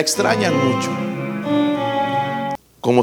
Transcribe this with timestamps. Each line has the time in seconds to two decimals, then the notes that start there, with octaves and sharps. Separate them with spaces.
0.13 A2 F3 G#3 B3
0.46 A2 E3 G3 C4
0.79 C#3 F3 G#3
1.11 C#3 E3 G#3
1.44 A#2 F#3 A#3 D4
1.77 A#2 F#3 A#3 C#4
2.09 C#3 F#3 A#3